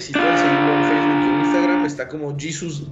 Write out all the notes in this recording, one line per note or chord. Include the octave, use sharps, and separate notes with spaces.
D4 F4